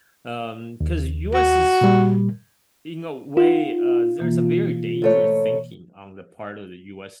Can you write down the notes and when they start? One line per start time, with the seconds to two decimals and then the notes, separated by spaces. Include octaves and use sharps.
0.80 D#2
1.34 F#4
1.81 A#2 G3
3.37 D#4 F4 F#5
4.19 B2 E3 A#3
5.02 G#2 A3 C#5